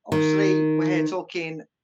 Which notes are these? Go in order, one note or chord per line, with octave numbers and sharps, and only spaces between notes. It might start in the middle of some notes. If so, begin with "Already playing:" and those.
D#3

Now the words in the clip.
Obviously, we're here talking.